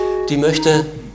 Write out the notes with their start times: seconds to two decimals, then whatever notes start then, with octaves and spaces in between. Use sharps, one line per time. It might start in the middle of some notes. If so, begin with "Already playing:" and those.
Already playing: F#4 G#4 D#5 G#5
0.54 D#4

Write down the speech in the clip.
die möchte